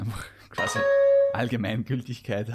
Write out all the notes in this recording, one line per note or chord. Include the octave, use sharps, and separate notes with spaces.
A#5
D#6
C#5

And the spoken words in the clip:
einfach quasi Allgemeingültigkeit